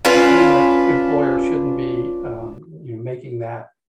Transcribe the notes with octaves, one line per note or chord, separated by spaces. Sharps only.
C#4 D4 F4 B4